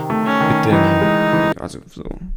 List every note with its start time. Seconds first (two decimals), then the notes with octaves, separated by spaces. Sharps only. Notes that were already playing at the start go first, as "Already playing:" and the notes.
Already playing: C3 D#3
0.10 A3
0.26 C#4
0.41 D#3
0.71 E3 D#4
1.01 G#3
1.33 E3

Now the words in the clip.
mit den, also so